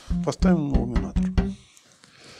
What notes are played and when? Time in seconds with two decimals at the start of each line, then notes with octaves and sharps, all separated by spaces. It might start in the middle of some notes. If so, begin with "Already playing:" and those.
0.10 F3
0.42 F#3
0.74 G3
0.96 G3
1.16 F#3
1.38 G3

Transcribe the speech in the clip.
поставим на ламинатор.